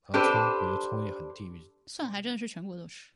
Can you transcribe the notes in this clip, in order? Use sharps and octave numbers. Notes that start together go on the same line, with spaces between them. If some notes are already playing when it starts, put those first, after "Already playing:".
D4 G4 A4 B4 C5